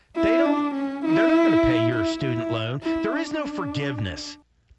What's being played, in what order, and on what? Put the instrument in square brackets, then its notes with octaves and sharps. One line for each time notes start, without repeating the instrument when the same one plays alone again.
[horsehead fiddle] E4
D4
C#4
E4
E4
E4
E4
D4